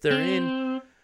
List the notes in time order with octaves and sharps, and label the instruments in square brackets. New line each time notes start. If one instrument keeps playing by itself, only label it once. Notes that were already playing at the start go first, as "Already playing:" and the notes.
[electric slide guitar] C4